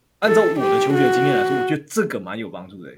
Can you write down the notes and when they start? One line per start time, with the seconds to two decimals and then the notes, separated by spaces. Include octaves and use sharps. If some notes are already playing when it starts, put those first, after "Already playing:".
0.25 A4
0.60 G4
0.95 F#4